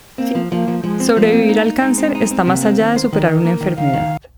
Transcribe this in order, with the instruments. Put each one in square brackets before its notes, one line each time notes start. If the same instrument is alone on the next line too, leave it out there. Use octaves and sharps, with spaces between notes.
[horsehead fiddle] A#3 [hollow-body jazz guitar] C4
[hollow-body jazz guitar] F3
[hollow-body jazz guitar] F3 [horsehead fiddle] A#3
[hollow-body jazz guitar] F3
[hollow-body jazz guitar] F3 [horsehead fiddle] G#3
[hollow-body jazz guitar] C4
[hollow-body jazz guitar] F3 [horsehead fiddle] A#3
[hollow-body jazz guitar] C4
D#4
D#4
[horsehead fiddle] G#3 [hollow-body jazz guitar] D#4
[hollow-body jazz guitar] C4
D#4
C4
[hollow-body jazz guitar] C3 [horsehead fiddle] A#3
[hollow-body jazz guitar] C4
D#3
C5
[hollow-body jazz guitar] D#3 [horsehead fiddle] A#4
[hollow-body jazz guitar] D#4
A#3
D#3
[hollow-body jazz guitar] D#3 [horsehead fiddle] F5
[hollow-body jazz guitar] D#3